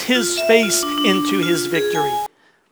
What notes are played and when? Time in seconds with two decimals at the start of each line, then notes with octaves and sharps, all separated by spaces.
0.15 F4
0.38 E5
0.63 F4
0.83 D4
0.98 D4
1.43 F4
1.75 G#4
1.95 G#5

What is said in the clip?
his face into his victory.